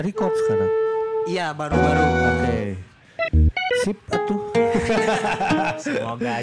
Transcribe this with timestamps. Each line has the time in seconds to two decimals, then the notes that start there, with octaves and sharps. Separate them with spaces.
0.17 A4
1.72 E2 A#3 C#4 F#4 B4 F#5
3.19 E5
3.33 D#2
3.57 F#5
3.71 B4
4.13 G#4
4.55 A#3
4.97 A4
5.50 D#4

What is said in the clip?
record sekarang. Iya, baru-baru. Oke. Sip atuh. Iya. Semoga